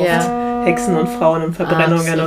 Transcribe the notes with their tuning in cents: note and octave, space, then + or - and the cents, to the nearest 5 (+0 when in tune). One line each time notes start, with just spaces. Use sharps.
B3 -45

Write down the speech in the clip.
oft Hexen und Frauen und Verbrennungen Absolut.